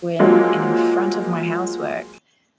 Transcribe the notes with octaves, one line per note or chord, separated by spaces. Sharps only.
F3 F#3 G#3 A#3